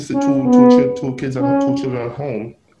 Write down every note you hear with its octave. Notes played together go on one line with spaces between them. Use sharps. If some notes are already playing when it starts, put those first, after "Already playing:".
C#4
B3
C#4